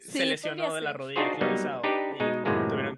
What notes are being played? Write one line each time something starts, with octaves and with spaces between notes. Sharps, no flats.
D4 D#4 F4 F#4 G#4 C5
F#3 G3 A#3 B3 D#4
D4 D#4 G4 B4
B2 G#3 D#4
F#2 A2 C3 D#3 G#3 A#3